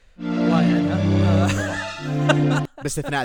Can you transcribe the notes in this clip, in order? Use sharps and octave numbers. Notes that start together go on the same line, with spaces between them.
F3 A#3 D4 E5 F5
G2 E3 D4 C#5 D6
E5 A5 D#6 F6
D3 C4 F4